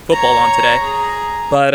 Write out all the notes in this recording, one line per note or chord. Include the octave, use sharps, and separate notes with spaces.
C#5 A#5
G#4 A#5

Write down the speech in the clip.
football on today. But